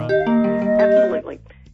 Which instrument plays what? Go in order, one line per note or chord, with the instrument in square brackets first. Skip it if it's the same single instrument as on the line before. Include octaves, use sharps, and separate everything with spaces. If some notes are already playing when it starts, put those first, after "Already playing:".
Already playing: [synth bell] D#3
[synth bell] G4 [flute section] D#5
[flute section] F5
[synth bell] A#3 [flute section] D#5
[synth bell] G3
G3
G4
C4